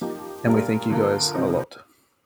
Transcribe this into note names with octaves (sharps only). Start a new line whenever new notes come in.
F3 A#3 D#4 G4
A#2 G3 D4 F4 A#4
D3 F3 A#3 F4 A#4
C3 F3 C4 D#4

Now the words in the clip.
And we thank you guys a lot.